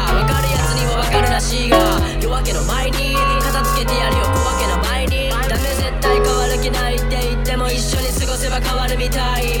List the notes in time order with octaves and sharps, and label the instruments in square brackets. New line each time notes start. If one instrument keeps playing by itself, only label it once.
[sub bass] E1 [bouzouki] A3 A#3 F#4
[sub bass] C#3 [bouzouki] A4
[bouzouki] D#3 C5 F5
[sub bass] F2 [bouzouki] C4 G#4 F#5
[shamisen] E4 F#4 C#5
[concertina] F#4 G4 C#5 F6
G#3 C4 A#4 C5 B5
[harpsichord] B3 C#4 G#4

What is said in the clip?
分かるやつには分かるらしいが。夜明けの前に片付けてやるよ。小分けの前に。ダメ絶対変わる気ないって言っても一緒に過ごせば変わるみたい。